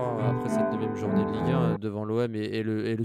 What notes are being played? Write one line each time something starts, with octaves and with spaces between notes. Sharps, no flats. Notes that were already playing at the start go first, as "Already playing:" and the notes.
Already playing: D3 B3 G4
B2 D3 B3 G4
D3 A3 B3 G4
D3 B3 G4
E2 D3 G3 A3 G4
E2 D3 E3 A3 G4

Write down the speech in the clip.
hein, après cette neuvième journée de Ligue 1 devant l'OM et, et, le, et, le,